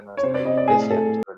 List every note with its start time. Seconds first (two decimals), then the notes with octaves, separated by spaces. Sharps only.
0.17 C#5
0.23 C3 C5
0.34 D5
0.45 C3 D#5
0.58 D5
0.68 A2 G#4
0.91 A2 A4